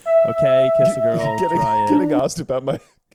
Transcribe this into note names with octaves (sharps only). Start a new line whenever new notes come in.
E5
A#5
D4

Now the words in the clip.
okay, kiss a girl, getting, try it. getting asked about my